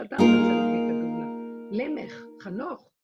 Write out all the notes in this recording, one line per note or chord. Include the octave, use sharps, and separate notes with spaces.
A#3 D#4 F4 G#4 A#4